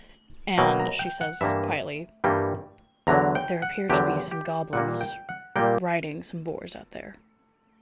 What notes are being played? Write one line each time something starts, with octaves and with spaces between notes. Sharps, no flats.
B2 F#3 A#3 G5
A#5
G5
F#5
G2 E3 G3 A#3 E5
G2 E3 G3 A#3 G5
E2 D3 F#3 A#5
G5
F#5
E2 D3 F#3 G4
G4
A#2 G3 A#3 F#5
G5
F#5
A#2 G3 A#3 G5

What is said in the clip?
And she says quietly, There appear to be some goblins riding some boars out there.